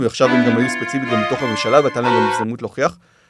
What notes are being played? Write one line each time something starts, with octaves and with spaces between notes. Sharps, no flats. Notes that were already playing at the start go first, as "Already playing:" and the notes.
B3 D4 E4
F4 G#6 A6 C#7
F4 D#5
D4 C6
F#4 B4 C5 A5 A#5 F6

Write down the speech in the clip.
ועכשיו הם גם היו ספציפית גם בתוך הממשלה, והייתה להם גם הזדמנות להוכיח.